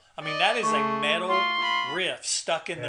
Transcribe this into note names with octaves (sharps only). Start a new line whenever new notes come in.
D5 D#5
A3 G#4 C#6
F4 C6
F4 B5